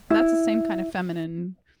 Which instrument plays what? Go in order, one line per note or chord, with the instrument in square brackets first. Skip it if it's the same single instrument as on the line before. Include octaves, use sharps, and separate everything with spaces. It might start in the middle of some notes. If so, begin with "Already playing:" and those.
[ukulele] E4